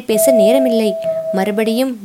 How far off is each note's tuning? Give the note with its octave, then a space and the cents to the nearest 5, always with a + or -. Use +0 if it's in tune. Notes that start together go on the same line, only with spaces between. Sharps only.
E5 -15
E5 -40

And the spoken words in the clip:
பேச நேரமில்லை. மறுபடியும்